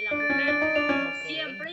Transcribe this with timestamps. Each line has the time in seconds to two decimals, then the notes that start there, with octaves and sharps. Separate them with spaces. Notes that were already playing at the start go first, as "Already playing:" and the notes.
Already playing: D7
0.11 D4
0.20 A6
0.30 C#4
0.48 D4 D7
0.62 D#4
0.75 D4 F7
0.89 C#4